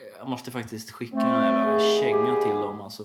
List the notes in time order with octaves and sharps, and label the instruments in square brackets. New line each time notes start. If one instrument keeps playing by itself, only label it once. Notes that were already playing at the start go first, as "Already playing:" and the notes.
[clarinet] A3 [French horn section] C4
[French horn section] D#2 B3 G#4
[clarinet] G4